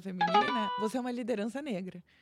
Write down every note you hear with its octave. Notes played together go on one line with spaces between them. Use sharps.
G#5
E5
G#4
D5
B4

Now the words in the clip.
feminina, você é uma liderança negra,